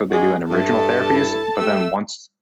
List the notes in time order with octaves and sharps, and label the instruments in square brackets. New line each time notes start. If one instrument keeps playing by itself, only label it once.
[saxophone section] G2 G#3 F#4 [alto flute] G#4
[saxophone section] G2 [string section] A4 A5 [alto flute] E5
[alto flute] E4
[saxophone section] A3 [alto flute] G4 [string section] E6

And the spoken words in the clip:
what they do in original therapies. But then once